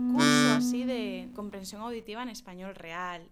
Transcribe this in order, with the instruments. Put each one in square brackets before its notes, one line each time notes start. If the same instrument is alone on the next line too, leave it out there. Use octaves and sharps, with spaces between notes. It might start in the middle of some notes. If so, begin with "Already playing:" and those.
Already playing: [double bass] B3
[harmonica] D3